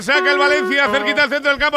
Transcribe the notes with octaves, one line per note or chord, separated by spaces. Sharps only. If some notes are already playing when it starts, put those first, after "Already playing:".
F#4
G#3